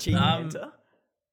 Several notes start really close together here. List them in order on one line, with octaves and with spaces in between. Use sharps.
G#2 F3 G3 B2